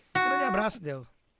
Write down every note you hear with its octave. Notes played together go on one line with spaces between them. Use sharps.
F#4